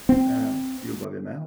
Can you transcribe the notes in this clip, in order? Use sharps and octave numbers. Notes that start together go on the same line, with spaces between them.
C4